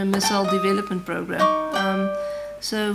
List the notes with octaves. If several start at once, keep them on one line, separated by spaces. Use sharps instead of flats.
A4 G5 A5
D#5 D#6
D#4 C#6 D6
D5 G5 B5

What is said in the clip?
a missile development program. Um, so